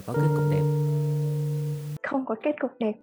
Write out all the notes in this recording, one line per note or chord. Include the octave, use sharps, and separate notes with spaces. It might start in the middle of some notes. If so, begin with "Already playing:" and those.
D3 A#4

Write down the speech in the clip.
có kết cục đẹp? Không có kết cục đẹp.